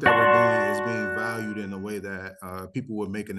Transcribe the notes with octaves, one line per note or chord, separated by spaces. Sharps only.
F#4 D5 A5 C6 C#6